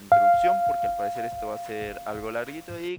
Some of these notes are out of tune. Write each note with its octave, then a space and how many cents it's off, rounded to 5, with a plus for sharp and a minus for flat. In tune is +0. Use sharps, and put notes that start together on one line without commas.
F5 -5